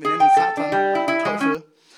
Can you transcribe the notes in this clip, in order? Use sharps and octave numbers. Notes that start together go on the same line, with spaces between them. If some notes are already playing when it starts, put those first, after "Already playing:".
G#4
G5
A4
D4
G3
E4
E4
G#3
C#4